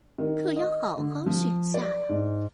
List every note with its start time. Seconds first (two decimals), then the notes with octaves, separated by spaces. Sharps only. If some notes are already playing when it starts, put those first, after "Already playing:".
0.18 D#3
0.56 D#5
0.97 D3
1.26 F3
1.74 D5
2.09 G#2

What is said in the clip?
可要好好选下呀。